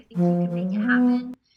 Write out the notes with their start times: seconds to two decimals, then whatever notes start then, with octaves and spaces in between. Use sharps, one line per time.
0.15 F3
0.49 F3
0.61 F#3
0.73 G#3
0.84 B3